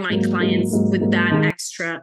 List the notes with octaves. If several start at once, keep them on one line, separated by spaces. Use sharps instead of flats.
G#2 F#3 A#3
G#2 F#3 A#3
G#2 F#3 A#3
G#2 F#3 A#3
D#3 G#3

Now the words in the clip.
my clients with that extra